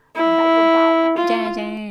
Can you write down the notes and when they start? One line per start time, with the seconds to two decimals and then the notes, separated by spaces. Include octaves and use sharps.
0.15 E4
1.17 F4